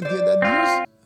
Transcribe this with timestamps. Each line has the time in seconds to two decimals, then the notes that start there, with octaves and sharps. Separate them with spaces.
0.02 C5 D5
0.42 C4 F4